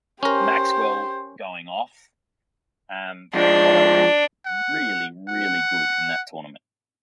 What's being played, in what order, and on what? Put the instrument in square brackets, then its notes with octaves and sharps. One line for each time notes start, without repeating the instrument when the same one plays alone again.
[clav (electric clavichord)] C#4 A#4 [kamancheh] G4 C5
[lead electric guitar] F3 G#3 [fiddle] D4
[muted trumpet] F#5
F#5